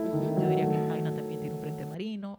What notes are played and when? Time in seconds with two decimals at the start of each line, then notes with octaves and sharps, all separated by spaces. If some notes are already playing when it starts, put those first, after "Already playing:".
Already playing: A3 E4
0.13 D#3
0.36 F#3
0.60 A3